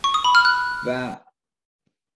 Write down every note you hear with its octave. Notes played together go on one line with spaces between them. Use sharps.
C#6
D#6
B5
F6
F#6